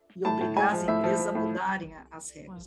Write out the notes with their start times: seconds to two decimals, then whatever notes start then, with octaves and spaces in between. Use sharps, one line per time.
0.25 A2 A5
0.41 A2
0.56 G#3 G#5
0.72 F3
0.88 A2 E5
1.04 F3
1.19 F3
1.35 A2